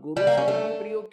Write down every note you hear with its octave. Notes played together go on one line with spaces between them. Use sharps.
G3
A#3
C#4
A3